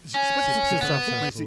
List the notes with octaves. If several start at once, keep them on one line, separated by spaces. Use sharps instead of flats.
C#4
B3